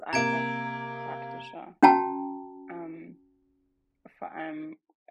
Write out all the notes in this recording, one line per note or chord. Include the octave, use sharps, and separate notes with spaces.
C3 A#3 A#5 G#6 D7
C#4 F#4 G5 A5 A#5